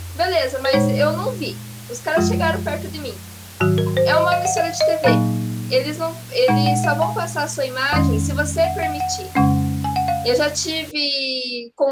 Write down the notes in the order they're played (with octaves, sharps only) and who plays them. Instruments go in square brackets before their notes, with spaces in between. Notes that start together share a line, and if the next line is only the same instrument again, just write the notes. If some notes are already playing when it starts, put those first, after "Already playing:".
Already playing: [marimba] F2
C5
A#2 G#3 D#4 C#5
F#2 F3 G#3 F4
G#2 D#3 F#3 F#4
A#4
C5
D#5
F5
F#5
F5
D#5
A#2 F#3 A#3 D#4 F5
A#2 G#3 D#4 F#5
F#5
F5
G#5
F2 D#3 G#3 C#4
F#5
F#5
F#5
F2 C#3 G#3 C#4 F#5
G#5
F#5
F5